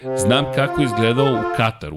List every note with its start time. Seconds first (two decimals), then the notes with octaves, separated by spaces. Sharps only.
0.01 C3
0.66 F4
0.89 F4
1.17 A4
1.33 F4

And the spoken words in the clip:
znam kako je izgledao u Kataru.